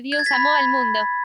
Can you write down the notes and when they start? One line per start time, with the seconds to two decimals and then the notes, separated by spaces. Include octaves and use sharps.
0.12 G#6
0.19 A6
0.26 B6
0.33 B5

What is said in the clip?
Dios amó al mundo.